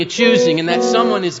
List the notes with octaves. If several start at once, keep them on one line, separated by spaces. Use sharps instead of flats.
F#3 B3 B4
F#3 A#3 B3 F#4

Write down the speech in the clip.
a choosing, and that someone is